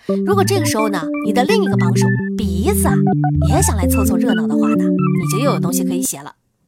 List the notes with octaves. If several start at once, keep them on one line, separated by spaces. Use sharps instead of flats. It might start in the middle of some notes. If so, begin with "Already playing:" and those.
G3 D5
F#5
A2
A5
D4
B5
D4 D6
D4
D6
G3
G3 B5
G5
B2
B5
A5
G3
A5
G3
E2
G3
D3 G5
F#5
D3
F#5
E2
E5
G5
E2 A5
C4
E6
A3
A3 F#6
D4
E6
F#3
D3 E6
D6
C6
D3 D6
F#3
C4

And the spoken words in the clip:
如果这个时候呢，你的另一个帮手鼻子啊也想来凑凑热闹的话呢，你就又有东西可以写了。